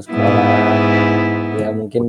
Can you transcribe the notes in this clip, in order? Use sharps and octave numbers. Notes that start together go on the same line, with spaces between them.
G#2 B3 E4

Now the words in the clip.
sekolah ya mungkin